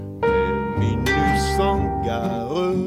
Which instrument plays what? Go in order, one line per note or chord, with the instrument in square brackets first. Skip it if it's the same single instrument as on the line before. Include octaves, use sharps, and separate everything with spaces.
[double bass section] C#2 [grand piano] A#4
[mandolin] G4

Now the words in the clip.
terminus en gare